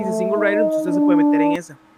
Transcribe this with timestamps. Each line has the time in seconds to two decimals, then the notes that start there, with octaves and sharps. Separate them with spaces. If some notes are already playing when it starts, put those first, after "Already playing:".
Already playing: A3
0.35 D#4
0.86 D4